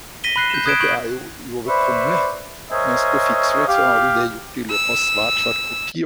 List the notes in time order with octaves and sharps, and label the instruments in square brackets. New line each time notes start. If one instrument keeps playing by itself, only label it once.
[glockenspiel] A#6 B6 D#7 G7
B5 F#6 C7
G6 E7
D#6 F#6 G#6 B6 D7 E7
B5 C#6 G6 D7 F#7
[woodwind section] B4 C5 D5 E5 B5 C#6
A#4 C5 C#5 D#5 E5 G#5
G4 F5
[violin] E6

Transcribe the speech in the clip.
Det er jo uoverkommelig. Mens på fixed så har du det gjort i løpet av svært svært kort tid,